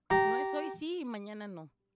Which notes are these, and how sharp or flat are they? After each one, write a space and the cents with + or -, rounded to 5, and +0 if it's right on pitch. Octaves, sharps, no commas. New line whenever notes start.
G4 -20 A#5 +0